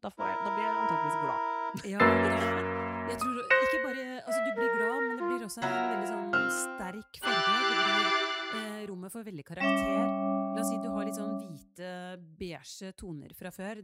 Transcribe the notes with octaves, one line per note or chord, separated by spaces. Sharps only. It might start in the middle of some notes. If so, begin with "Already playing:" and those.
E4 A#4
F#2 A#3 B4 E6 A6 C7
D#6
C5 F#6 A#6 C#7 E7
E5
A#4
F4
F#3 E4 F4 A#4
C4 F6
E4 G4 D6 F#6 A6 C7
G3 C#4 C#5 E5 G5 D6